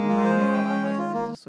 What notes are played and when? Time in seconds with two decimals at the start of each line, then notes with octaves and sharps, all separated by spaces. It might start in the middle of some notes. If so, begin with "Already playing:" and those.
Already playing: G#3 A#3
0.09 F4
0.25 C5
0.39 C#4
0.53 G5
0.69 C#4
0.84 C#5
0.99 F4
1.13 A#3